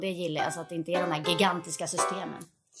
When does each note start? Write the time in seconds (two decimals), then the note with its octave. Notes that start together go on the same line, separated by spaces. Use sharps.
0.39 F#4 G5
0.94 D4 F#4 C5
1.24 G#4 A4 C5
1.98 F#4 G4 B4 C#5 D5 E5